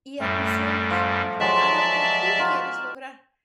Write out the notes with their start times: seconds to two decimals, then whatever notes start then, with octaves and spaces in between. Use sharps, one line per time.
0.20 F#2 A2 G3
0.90 F3 F#5
1.40 F3 F#3 G#3 D5 E5 A5
2.38 D#4 F4 F#4